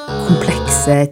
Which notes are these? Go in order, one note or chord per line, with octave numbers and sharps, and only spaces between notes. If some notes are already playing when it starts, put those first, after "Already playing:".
Already playing: D4
C#2
B2
D2
C#3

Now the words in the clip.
komplekse